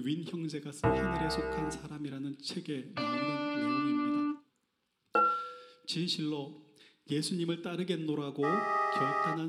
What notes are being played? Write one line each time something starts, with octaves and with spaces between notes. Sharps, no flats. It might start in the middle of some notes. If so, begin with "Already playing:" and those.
C2
D4 D5
B4
G4 G#4 D#5 E5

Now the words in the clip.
윈 형제가 쓴 하늘에 속한 사람이라는 책에 나오는 내용입니다. 진실로 예수님을 따르겠노라고 결단한